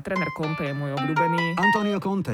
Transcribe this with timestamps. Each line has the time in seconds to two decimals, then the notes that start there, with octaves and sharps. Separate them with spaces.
0.16 C6
0.43 D4
0.66 D5
0.97 C4
1.16 A#4
1.38 B5
1.63 A#5
1.75 D#5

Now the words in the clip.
Tréner Conte je môj obľúbený. Antonio Conte.